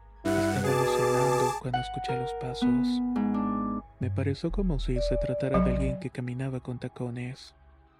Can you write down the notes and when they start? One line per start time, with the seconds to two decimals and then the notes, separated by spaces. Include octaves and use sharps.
0.25 G2 E4 F#5
0.64 B2 G#4 A5 D6
1.73 F#5
2.09 A#4
2.61 B3
3.16 G#2
3.34 D4
4.02 G2
4.50 E1
4.96 D5
5.54 A#1 F#3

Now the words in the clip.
Estábamos cenando cuando escuché los pasos. Me pareció como si se tratara de alguien que caminaba con tacones.